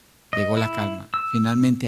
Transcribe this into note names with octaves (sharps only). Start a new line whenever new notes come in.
D#5
E4
E6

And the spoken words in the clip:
llegó la calma. Finalmente